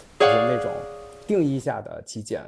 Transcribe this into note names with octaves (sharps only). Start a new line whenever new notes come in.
G#4 C#5 D5 F5 F#5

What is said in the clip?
就是那种。定义下的极简，